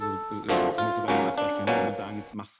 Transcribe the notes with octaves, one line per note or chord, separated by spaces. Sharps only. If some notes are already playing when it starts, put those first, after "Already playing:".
Already playing: A4
F#2 D3 F3 A3 C4
F4
C#2 C#3 F#3 A#3 C#4
D4
B2 F#3 A#3 C#4